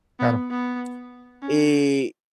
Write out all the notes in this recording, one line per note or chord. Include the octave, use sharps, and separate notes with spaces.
B3
B3
C#4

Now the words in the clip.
Claro. Y